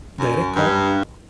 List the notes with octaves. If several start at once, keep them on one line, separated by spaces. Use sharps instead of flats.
F#2
G2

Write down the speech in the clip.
da je rekao,